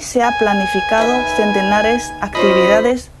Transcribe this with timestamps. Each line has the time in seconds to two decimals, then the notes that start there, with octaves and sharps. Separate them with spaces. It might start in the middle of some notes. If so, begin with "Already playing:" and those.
0.23 G#5
0.98 D#2 B4 E5
2.35 F3 C#4 C5 D#5 B5